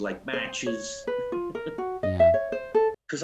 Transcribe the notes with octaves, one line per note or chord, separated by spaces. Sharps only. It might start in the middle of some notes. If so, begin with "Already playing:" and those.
C5
C#5
B4
F4
A#4
F#4
D#5
E5
C#5
C5
A4